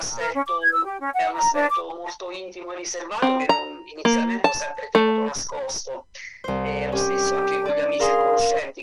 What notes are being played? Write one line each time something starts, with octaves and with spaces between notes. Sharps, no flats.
A#4
C#4
D6
G#6
E6
G4
C#4
F#5
A#5
D4
D6
C4
A#5
A#3
A5
A3
C2 C5
C#4 G4
D4 D5
G#4 A#4 F5 C6